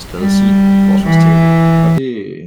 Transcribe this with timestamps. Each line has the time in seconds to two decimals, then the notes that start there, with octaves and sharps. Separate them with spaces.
0.18 G3
1.04 E3